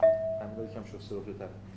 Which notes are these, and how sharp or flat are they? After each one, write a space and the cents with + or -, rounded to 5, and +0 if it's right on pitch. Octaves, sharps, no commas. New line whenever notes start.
E5 -25